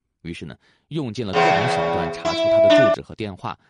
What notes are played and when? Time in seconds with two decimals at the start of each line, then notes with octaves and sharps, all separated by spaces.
1.33 E2 C#3 C5
2.25 E4
2.70 D4